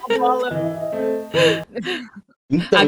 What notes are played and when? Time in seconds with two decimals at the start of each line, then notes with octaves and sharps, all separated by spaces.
0.10 A3 C4
0.50 E3 D#5
0.64 E5
0.77 D#5
0.92 A3 C4
1.34 E3 D#5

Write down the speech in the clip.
A bola. Então, A né?